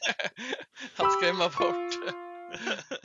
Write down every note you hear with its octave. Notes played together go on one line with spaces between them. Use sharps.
G4 B5 E6
F4 C#6